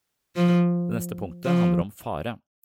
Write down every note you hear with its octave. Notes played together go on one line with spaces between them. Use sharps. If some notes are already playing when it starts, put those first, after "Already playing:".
F3
F3